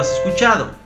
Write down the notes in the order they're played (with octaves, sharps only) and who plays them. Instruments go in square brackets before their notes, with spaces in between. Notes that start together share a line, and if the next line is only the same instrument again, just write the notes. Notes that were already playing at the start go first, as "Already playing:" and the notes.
Already playing: [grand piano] C5 E5